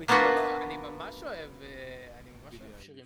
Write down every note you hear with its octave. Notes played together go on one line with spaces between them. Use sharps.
A#3 B3 D4 F4 F#4 B4